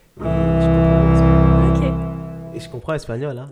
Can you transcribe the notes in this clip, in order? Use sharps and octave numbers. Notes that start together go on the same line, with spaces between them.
C2 E3